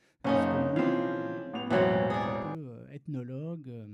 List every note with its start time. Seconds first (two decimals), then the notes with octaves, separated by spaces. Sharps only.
0.24 F#1 C#3 C#4 D#4
0.76 E3 F3 C4 F5
1.53 A1 B3 F7
1.70 E1 A1 E3 F#3 C4
2.10 G#4 D5